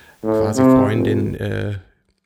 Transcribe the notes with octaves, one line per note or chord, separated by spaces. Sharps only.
A2
C3
F1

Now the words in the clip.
quasi Freundin äh,